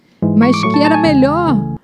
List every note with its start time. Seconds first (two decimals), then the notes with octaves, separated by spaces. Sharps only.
0.22 G#2 E3 G#3
0.43 C#6
0.54 D6
0.63 A2 F#3 A3 C#6
0.74 A5
0.85 A5
0.94 G#5
1.05 E2 C#3 G#3
1.46 C#2 C#3 E3 A3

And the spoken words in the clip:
mas que era melhor